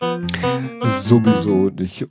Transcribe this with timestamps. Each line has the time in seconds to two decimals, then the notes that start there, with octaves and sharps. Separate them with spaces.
0.02 F3 B3
0.23 F2
0.43 C3 B3
0.64 A#3
0.81 B3
0.85 G3 C4
1.05 A2
1.27 E3 B3
1.48 B3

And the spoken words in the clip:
sowieso nicht.